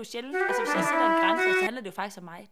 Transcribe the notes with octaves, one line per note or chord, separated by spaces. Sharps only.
F#4
G4
B4
A#4
D4
E4
D4
E4
F#4